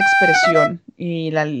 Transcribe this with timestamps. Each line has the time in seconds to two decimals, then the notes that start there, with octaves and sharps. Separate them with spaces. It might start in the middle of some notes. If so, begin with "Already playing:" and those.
Already playing: G5
0.34 F#5
0.43 E5
0.55 E5